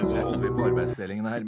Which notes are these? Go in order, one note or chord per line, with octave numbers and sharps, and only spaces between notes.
C2 F#4
A4
B2
G4
B2 E4
F#4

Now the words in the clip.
så, holder vi på arbeidsdelingen her.